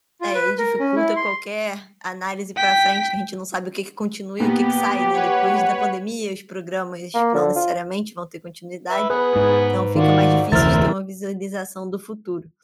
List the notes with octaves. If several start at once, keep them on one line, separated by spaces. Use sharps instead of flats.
F4
B4
A#4
C#4
E4
C6
G5 B6
A#2 B3 G4
B4 C#5 F#5
A#3
D3
F4
B4 E5
B3 G#4 B4
G#2
D#3 F4 F#4 D5
F1 D2 E3 A#4 C5 E5 F6 A6